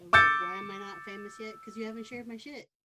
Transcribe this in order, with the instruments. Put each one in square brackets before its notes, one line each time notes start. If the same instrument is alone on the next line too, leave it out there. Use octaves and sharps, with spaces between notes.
[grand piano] D6 E6 G6 A6 C#7